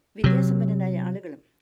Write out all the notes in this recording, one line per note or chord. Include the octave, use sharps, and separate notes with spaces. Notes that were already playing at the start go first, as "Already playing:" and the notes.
C3 F#3